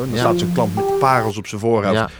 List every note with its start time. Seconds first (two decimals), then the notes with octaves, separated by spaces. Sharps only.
0.22 F3
0.77 G4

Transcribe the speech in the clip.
En dan staat zo'n klant met de parels op zijn voorhoofd.